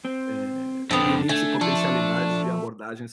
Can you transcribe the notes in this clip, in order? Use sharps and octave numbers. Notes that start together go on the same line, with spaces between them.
C4
F2 D3 B3 C4 D4
A3 G#5
F3 A3 D4